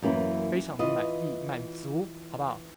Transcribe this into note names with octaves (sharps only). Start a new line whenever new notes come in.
F#2 E3 A#3 E4
E3 F4 B4 D#5